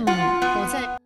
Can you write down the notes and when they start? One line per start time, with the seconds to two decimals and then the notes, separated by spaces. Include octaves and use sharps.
0.07 F4 F#5
0.42 B3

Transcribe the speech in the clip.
嗯，我在。